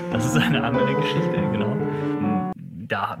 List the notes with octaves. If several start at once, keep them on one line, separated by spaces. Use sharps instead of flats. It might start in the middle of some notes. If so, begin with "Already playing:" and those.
Already playing: F3
D#2
A#3
C#3
G#3 B4
D3
F3
G2
G#3
D3
D4
F#3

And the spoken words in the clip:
Das ist eine andere Geschichte, genau. Da,